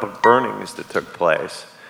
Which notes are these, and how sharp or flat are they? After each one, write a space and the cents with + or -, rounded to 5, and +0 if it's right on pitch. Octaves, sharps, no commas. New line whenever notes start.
A#5 +30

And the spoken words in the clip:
book burnings that took place